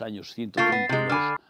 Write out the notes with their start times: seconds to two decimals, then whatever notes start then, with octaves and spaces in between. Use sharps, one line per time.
0.57 A3 A#3 F4 A6 C7
0.72 B3
0.89 C3 G#3
1.09 D3 G#5 B5 D6 F6